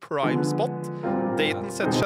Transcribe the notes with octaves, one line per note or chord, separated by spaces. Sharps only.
D3 F3 G#3 B3
A#2 G3 C4 F4 A#4
B2 G#3 C4 D#4